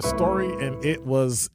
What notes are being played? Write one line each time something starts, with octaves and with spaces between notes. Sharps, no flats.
C2 A2 E4 B4 C#6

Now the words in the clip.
story and it was